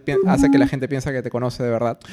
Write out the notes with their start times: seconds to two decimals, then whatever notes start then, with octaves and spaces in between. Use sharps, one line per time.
0.13 G4
0.24 F#3
0.36 C#4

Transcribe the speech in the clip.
hace que la gente piensa que te conoce de verdad.